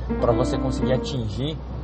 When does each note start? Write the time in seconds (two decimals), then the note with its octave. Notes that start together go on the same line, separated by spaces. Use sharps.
0.09 A#3
0.19 C4
0.31 E4
0.42 D4
0.52 C4
0.82 A#3
0.95 A#3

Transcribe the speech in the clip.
para você conseguir atingir